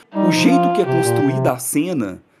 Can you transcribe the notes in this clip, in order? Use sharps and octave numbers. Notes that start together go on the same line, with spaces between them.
G3 D#4
F3
F4
C3 G4
A#2
C3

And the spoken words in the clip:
o jeito que é construída a cena.